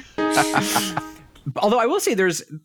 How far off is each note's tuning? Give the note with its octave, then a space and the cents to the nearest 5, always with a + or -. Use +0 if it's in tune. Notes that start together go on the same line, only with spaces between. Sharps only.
D#4 +10 G#4 +0